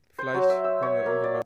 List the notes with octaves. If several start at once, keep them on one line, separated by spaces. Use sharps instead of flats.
C5
F#3
E5
E6
C#5
A#3
D5